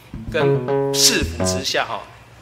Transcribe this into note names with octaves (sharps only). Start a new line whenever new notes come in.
A2
A2
C#3
B2
C#3
E2
F#2